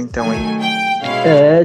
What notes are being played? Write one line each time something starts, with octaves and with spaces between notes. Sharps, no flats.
D#3 F#3 A3 G#5
G5
B2 G#3 C#4 E4 F5